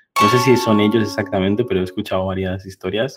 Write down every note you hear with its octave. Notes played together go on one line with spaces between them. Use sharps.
C#4 A5 C#6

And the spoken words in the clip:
no sé si son ellos exactamente, pero he escuchado varias historias.